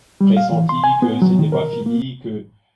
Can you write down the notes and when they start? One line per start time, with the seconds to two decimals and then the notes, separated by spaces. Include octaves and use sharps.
0.21 G3
0.37 F5
0.52 E3
0.69 C6
0.84 G#5
1.02 B3
1.22 F#3
1.39 D#3
1.52 A#4
1.86 A#3